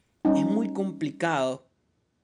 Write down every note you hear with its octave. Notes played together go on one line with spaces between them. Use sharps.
G3 C#4 D#4